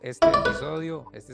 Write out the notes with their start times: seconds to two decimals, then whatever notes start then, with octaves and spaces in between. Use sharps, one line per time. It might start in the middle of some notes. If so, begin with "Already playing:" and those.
0.22 E4
0.34 D5
0.45 B4